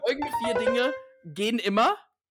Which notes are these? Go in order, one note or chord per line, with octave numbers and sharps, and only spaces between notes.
A5
A#5
E5
B4
C5